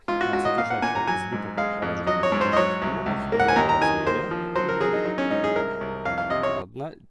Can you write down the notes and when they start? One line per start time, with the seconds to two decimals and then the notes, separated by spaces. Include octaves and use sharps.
0.08 G#2 F4
0.21 F#4
0.33 G#2 F#4
0.45 D#5
0.58 A#2 F5
0.70 F#5
0.82 A#2 G#5
0.95 A#5
1.07 F#3 G#5
1.32 G#2
1.57 G#3 F5
1.82 F2
2.07 F#3 D#5
2.23 C#5
2.32 G#2
2.41 C5
2.53 D#5
2.57 F#3 C#5
2.82 C2
3.06 C#2
3.32 A#3
3.40 F#5
3.48 G#5
3.56 D#2 A#5
3.69 A#5
3.81 D#3 G#5
4.07 A#3 C5
4.31 F3
4.55 F#3 C5
4.69 A#4
4.81 F#3 G#4
4.93 D#4
5.05 F#3 D#4
5.18 C#4
5.30 G#2 D#4
5.44 G#4
5.55 C2 A#4
5.81 C2
6.05 F2 F5
6.18 F5
6.30 C3 D#5
6.43 C#5